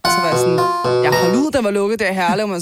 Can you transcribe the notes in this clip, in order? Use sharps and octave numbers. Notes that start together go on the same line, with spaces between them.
F4 F#5
B2
F4
B2
B2 A#5